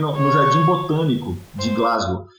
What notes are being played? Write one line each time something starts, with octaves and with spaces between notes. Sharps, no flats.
C#5
C5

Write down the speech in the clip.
no, no Jardim Botânico de Glasgow.